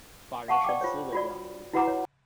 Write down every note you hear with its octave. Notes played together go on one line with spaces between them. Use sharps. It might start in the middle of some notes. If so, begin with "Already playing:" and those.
F5 F#5 A5 C#6
D5 G5 D6
F4 C5 C#5
F4 F#4 D5
E4 F#4 B4 F#5 A#5 D6
C#5